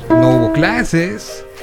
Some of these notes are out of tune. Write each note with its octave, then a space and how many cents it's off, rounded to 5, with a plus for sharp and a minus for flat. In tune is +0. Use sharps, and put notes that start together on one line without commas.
E4 -30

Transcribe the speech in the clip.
no hubo clases